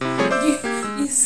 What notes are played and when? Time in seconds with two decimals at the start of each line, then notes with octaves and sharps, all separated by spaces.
0.01 C3 E4
0.18 F3 G3 A3 C4 G#4 C#5
0.31 C5 D5 E5 D6 E6 G6
0.64 A#3 G4 G#6
0.83 G#3 E6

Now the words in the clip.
You you